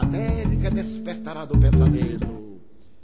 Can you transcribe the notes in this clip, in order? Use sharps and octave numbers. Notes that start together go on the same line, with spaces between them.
C#3
D#2
F1
A3
A#1
D#2
D3
E3
A#3